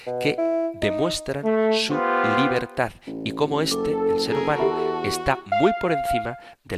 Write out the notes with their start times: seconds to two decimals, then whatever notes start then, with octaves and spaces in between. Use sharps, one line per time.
0.06 B2
0.38 E4
0.82 D#4
1.44 A3
1.90 B3 F4 G4 C5
3.07 A1
3.71 F#1 A4 D6
4.27 G#4 A#4
4.58 E2 F#4 G4 E5 B5
5.52 F5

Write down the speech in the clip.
que demuestran su libertad y cómo éste, el ser humano, está muy por encima de